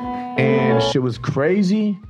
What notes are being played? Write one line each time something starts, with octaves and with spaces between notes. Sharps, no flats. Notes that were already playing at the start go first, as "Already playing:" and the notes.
Already playing: B3
A3
B3
A3
C#4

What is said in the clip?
And shit was crazy.